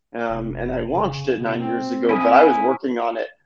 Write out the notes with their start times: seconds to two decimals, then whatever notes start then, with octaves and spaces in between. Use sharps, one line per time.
0.29 F1
0.94 C#3
1.37 B2
1.59 C4
2.09 E4 G#5 D#6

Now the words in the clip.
Um, and I launched it nine years ago, but I was working on it